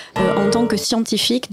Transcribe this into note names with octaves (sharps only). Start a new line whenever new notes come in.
F#2 D3 A3 A#4 A5